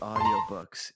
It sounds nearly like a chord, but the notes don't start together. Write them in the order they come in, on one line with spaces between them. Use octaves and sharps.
C6 A5 A#5